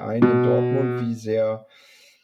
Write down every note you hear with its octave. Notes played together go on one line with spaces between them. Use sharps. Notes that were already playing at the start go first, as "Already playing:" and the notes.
B2